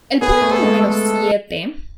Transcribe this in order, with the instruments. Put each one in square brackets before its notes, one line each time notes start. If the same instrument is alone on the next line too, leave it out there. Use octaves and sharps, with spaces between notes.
[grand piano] B3 [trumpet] G#4
[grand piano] A3
[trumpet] A4
[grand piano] G#3
[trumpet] A4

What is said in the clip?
El punto número 7